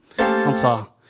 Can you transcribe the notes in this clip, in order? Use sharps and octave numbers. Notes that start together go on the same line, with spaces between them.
A3 A#3 C#4 G4 A4 C5 F5 A6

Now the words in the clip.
Han sa,